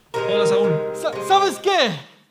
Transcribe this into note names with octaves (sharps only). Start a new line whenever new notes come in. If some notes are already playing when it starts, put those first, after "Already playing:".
C3 D#3 G#3 A#4
C3 D#3 G#3
C3 G#3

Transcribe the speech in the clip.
Hola, Saul. Sa- ¿sabes qué?